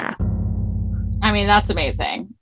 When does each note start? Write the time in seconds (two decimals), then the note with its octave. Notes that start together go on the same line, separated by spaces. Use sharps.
0.20 A1 F2 G#2